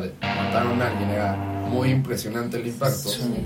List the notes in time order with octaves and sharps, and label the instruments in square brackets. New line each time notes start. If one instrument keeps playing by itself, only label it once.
[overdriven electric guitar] G2 A#3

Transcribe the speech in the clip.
de mataron a alguien, era muy impresionante el impacto, Sí.